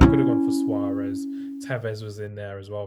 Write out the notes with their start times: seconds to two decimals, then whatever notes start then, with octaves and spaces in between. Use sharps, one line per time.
0.01 C#4 E4